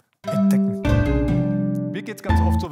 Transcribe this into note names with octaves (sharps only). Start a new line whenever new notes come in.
G3 E5
D#1 C2 A2 A3 B3 D4 C5
A#1 C3 C#4 G#4
C3 F3 G3 B3
E2 A2 A5